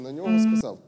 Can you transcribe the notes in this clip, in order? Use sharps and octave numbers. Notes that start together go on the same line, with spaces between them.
A3